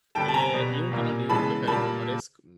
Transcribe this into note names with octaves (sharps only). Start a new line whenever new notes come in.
G2 D3 G3 B3 G5 A5
A5
G#5 A#5
B2 G3 B3
A#2 G3 A#3
C#3 E3 G#3 B3 A5 B5
A#2 G3 A#3 A5 B5